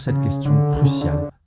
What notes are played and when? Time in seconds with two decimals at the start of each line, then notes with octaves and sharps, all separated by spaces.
0.07 C#3
0.45 D3
0.76 D3
0.83 C#3
1.01 D3